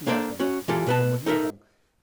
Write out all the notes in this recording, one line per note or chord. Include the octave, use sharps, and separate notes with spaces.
A#3 D4 A4 C5 D5
C#4 F#4 C#5
E3 G#3 F4 G4 A4
B2 B4 A5
D#4 A4 A#4 E5